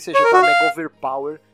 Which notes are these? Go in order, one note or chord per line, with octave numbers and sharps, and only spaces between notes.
C#5
A#4
F#4
F5